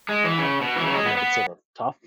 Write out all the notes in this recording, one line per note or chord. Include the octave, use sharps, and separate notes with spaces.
G#3
E3
C#3
B2
E3
C#3
F#3
G#3
B3
B3